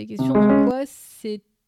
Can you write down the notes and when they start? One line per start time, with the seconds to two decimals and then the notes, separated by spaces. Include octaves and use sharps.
0.19 C3
0.35 G#3
0.49 C#4